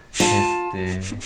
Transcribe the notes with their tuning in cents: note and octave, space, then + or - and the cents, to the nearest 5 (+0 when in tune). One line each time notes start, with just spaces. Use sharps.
F4 +20 A5 +0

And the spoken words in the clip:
Este,